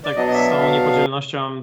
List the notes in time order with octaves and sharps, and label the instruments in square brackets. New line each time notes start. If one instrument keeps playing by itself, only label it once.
[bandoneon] D5
B2 F#3 B3 D4 D#5
D#5
E5
F5
E5
F5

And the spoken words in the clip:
tak z tą niepodzielnością